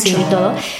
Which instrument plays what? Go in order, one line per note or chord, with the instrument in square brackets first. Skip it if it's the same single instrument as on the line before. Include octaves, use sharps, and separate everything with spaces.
[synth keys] C3 D#3 G3 [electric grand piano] C#5
[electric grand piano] D#5
E5